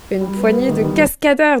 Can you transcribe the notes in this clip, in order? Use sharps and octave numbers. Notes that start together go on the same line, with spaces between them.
G3
B3
B3
D#3
G3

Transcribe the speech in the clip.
une poignée de cascadeurs